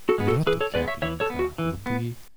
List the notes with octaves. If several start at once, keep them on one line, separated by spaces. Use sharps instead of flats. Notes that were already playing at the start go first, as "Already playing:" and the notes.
F#4 A4
G#3 B3
F#4 A4
E3 G#4 B4
A4 C#5
G#3 B3 B4 D5
C#5 E5
E3 C#5 E5
A4 C#5
B3
F#4
E3
B3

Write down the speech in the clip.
yra tokia aplinka, labai